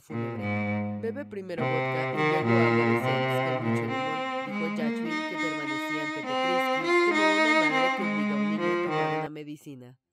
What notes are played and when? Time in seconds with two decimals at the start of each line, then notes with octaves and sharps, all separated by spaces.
0.11 A#2
0.40 G#2
1.58 C3
2.16 D#3
2.46 A#2
3.03 C3
3.62 A#2
3.91 C4
4.50 G#3
4.79 A#3
5.08 D#4
5.37 D#4
5.67 D#4
6.26 C4
6.84 F4
7.14 D#4
7.73 C4
8.01 G#3
8.60 F3
8.89 D#3